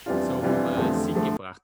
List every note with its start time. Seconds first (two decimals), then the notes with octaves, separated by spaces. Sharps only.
0.06 F2 E3 G3 D4 F4
0.41 F2 E3 G3 D4 F4
0.77 F2 D3 F3 A3
1.14 D3 F3 A3